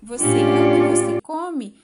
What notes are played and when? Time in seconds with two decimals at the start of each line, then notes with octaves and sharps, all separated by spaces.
0.20 A2 C#4 D4 F4 G4 D5